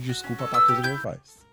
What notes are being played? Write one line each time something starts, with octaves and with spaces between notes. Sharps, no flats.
F#4
C#4
A4
B3 E6
G4
E4 G6